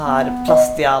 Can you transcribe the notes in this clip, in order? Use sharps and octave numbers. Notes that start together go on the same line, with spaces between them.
B3
D#5